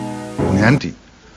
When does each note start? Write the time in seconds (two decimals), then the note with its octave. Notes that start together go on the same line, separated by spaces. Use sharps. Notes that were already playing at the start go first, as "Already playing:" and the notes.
Already playing: B2 G#3 D#4
0.39 C#2 B2 F#3 C#4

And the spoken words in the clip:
五年底，